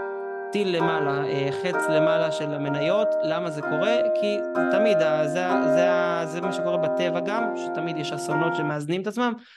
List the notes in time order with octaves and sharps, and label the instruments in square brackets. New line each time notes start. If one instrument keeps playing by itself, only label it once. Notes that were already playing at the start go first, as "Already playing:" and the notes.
Already playing: [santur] G3 A#3 G4
G3 A#3 G4
A#3 D#4 A#4
A#3 D#4 A#4
C4 F4 D#5
C4 F4 D#5
G3 C4 F4 D#5
G3 C4 F4 D#5
F3 A#3 F4 A#4
F3 A#3 F4 A#4